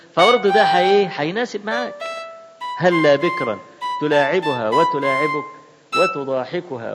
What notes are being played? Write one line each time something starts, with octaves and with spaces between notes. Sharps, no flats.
F#5
G5
D5
E5
B5
C6
C6
B5
A5
A5
B5
C6
E6